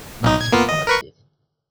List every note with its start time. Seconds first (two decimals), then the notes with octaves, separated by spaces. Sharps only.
0.24 B1 D#4
0.41 G#6
0.52 A#3 B3 F4
0.69 D#5
0.87 A#4 B4 C#6